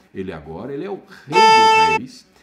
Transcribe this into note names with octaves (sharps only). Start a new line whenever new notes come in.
A4